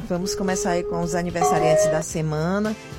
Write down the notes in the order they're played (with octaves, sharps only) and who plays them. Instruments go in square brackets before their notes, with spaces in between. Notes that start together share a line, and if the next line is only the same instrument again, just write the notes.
[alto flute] G#4
[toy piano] G#4 F#5 C#6
[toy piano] F#4 [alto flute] D#5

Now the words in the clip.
Vamos começar aí com os aniversariantes da semana.